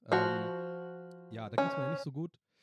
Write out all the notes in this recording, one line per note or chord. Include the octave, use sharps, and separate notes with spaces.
F3 F#4
C#4